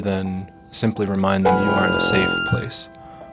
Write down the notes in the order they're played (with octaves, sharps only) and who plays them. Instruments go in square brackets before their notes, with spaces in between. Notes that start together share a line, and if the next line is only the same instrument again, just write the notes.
[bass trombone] F1 [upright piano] B4 F#5 G#5 [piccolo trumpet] F6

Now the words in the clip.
than simply remind them you are in a safe place,